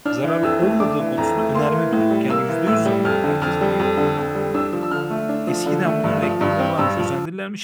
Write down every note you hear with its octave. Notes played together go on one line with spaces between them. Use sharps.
D4 F6
E3
F2 E6
A3
D4 D6
E3
F2 A#5
A3
A#3 C6
E3
A2
G3
A#3 E6
E3
A2 E6
G3
F2 F6
D3
F2 F6
G3
F2
D3
F2
G3
D4 E6
F3
E6
D3 F6
A3
D4
F3
D3
A3
G2
F3
G2
C4
G2 E6
F3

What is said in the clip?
Zararlı olmadığı konusunda önerme bile yok. Yani %100 zararlı. Herkes biliyor. Eskiden bunun reklamları varmış, özendirirlermiş.